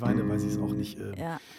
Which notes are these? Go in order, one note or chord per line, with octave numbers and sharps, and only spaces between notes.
C2 G#2